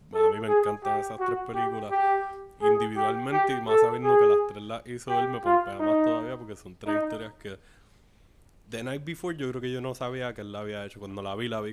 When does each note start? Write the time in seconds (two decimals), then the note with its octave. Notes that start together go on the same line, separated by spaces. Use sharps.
0.13 A4
0.48 G#4
0.84 G4
1.19 F#4
1.54 G4
1.91 G4
2.61 G#4
2.96 G4
3.32 G4
3.67 A4
4.03 G#4
5.09 G4
5.45 F4
5.80 D#4
6.86 D#4